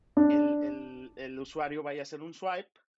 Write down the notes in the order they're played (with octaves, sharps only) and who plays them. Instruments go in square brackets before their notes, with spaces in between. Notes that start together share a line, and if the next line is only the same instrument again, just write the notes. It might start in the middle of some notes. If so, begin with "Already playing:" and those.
[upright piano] D4